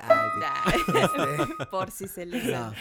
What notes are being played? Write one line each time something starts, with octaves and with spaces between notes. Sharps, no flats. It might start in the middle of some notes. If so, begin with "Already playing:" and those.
E5 D#6